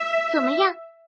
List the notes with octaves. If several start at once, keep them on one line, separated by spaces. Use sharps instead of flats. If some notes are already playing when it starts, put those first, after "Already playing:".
Already playing: E5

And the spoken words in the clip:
怎么样？